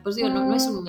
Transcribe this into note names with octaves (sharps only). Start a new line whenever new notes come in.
C4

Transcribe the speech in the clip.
Por eso digo, no, no es un.